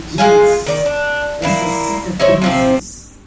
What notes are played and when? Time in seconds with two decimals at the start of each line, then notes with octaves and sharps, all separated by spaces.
0.18 G#3 F4 F5 G#5
0.66 D#3 D5
0.86 D4
1.42 A#2 A#3 E4
2.20 D#4 E4 C5 C#5
2.42 C3 F3 C4